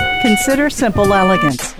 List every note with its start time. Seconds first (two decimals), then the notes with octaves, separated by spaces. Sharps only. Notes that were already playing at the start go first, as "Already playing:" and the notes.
Already playing: F#5
0.94 D5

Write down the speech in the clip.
consider Simple Elegance.